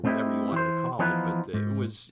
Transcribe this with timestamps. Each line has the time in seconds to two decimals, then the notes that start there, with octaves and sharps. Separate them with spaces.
0.05 A3 C4 D#4 E4 G4
0.52 E3 C5
0.99 E3 F3 B3 D#4 F4 B4
1.54 G#2